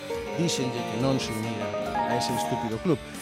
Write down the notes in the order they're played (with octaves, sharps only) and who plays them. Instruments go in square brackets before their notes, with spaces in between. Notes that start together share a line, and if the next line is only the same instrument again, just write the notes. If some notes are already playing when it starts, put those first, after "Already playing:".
Already playing: [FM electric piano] C#5
[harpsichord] C#4 [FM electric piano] A#4
[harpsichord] G#2
G#2
A#2
F3
A#2
G#3
D#4
A#2
[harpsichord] G#2 [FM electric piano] D#5
[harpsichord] A#1 [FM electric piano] D#5
[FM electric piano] F5
[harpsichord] A#1 [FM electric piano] G#5
[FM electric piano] A#5
[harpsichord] D#3 [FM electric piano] A#5
[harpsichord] D#2
[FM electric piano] G#5
[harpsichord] A#3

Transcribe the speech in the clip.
Díxenlle que non se unira a ese estúpido club.